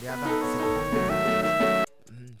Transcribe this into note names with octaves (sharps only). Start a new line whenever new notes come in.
B3 B4
D#4 A4
B3 C#5
D#4 A4
D#3
F#3 A3
D#3 E5
F#3 A3
D#3 E5
F#3 A3 C#4